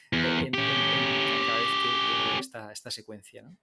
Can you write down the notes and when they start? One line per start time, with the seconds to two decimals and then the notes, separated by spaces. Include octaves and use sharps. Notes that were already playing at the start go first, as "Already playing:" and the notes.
0.13 E2
0.54 C#4 G4